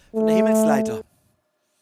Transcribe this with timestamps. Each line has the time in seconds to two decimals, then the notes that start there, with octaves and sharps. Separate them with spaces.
0.16 A3